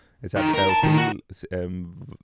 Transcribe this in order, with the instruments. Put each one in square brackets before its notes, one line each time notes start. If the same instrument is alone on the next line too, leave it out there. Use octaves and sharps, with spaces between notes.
[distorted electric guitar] D#3
A#4
A5
D#3
F#4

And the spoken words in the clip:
es hat auch viel ähm,